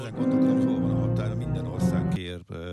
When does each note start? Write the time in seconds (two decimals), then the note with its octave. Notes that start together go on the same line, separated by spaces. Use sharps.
0.12 B2 D#3 E3 G3 B3 C4
0.75 A#1 D#3 F3
1.37 B1 D#3
1.75 F1 D#2 C3 F3 F#3